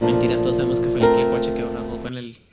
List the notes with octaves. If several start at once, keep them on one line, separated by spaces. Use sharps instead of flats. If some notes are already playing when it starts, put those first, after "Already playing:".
Already playing: A#2 F3 A3 D4
A3 C4 F4 A#4